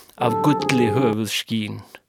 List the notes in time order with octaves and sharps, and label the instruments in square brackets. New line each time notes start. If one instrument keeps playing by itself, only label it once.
[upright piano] F#2 D3 G3 C4 [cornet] A4
[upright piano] F#2 D3 G3 C4 [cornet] G#4
[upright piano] D3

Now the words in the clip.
af gulli höfuð skín,